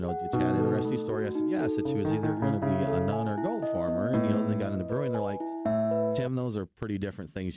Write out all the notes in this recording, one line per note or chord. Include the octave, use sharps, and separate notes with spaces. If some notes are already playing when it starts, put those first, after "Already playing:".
Already playing: G#4
F#5
B2 D#4
A4
A3
F#4
D#4
A4
C#3 A4
D#3
G#5
D#3
E4
C#3
C#3 E5
A4
G#5
E4
D#5
B3
A2 B4
E4
D#5
B4
G#5
E4
A2 E5
B4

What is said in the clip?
know, did you had an interesting story? I said, yeah. I said she was either going to be a nun or a goat farmer, and you know, then got into brewing. They're like, Tim, those are pretty different things.